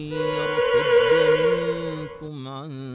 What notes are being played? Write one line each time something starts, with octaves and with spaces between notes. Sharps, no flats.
A#4 B4 C#5 C6